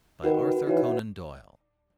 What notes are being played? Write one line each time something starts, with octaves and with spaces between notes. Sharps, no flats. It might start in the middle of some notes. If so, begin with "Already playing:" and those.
D#3 F#4 B4 F#5
E3 D#4 F#4 C#5 F#5